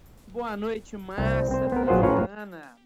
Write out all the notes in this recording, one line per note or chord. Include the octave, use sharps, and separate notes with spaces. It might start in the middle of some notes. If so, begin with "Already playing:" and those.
C2 C4
C4 C5
B3 A#4
A#1 F#3 F4 G#4 C5 F#5
A2 C#4 B4 C#5 F5 A#5